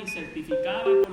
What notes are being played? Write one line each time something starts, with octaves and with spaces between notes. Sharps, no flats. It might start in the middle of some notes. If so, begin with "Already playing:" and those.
D#7
C5
G4